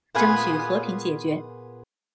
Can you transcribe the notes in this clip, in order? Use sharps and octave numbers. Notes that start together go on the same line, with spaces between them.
A#2 B3 F4 G#4 B4 G#5